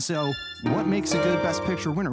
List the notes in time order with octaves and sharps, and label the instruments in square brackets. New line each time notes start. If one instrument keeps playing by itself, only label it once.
[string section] F6 A6
[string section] D3 E3 A3 [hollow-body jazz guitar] D#4 F4 G5
[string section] G2 G#4 D6 [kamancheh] A#4 C5 [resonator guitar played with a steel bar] D5